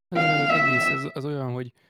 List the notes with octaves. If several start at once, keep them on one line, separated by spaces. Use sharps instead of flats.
F5
E5